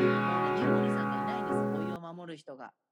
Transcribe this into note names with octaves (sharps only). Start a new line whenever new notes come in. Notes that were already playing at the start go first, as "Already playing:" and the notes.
Already playing: B2 G#3 C#4 F#4
B2 G#3 C#4 F#4
B2 G#3 C#4 F#4